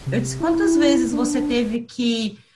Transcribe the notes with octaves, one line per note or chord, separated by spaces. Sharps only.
C3
E4
D4